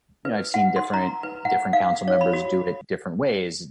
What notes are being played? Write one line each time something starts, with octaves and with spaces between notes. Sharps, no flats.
B4
F#5
C6
A#5
B4
F#5
F5
C#5
B5
F#4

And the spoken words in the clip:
you know, I've seen different different council members do it different ways.